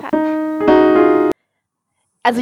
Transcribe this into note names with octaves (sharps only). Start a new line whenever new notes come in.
D#4
G#4
D#4 F#4
F4 G#4